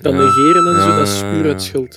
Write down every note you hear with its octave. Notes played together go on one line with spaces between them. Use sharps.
E6